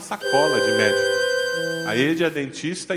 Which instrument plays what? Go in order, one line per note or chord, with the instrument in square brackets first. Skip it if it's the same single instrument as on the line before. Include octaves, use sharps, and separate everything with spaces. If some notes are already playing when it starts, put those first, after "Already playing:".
[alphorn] G4 [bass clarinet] B4 [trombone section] C5 [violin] G6
[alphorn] E3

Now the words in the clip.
sacola de médico. A ele é dentista